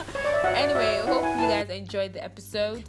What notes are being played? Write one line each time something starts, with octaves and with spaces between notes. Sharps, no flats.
C#5
D5
E5
F#4 C#5 F#5
D5
F#4 C#5 E5
E4 B4 F#5
G#5
E4 B4 A5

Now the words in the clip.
anyway, I hope you guys enjoyed the episode.